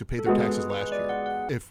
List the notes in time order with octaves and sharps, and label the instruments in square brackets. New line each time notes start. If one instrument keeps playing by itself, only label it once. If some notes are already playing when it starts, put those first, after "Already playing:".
[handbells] A4
[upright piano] G#3 B3 F#4 [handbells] G#4
[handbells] B4
B4
D5
F#5
F#5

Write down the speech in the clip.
who paid their taxes last year, if